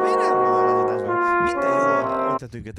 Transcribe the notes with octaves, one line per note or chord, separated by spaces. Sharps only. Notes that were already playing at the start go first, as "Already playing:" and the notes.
Already playing: G#2 D#3 A#3 F#4
F4
C3 F3 A#3 C#4
C4